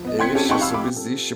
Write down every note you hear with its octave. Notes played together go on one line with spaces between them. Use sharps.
B3 D#5
F#5 G5 C6 G#6 B6 C#7
C#4 G4 A4
D#4 F#5 G5 A5 C6 C#6
F5 B5 E6
B5 D6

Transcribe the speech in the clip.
este subsiste,